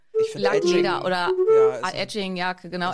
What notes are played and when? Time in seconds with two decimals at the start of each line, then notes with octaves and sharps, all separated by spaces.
0.15 A4
0.42 B4
0.52 G#4
0.61 F4
1.26 F#4
1.37 F#4
1.46 A4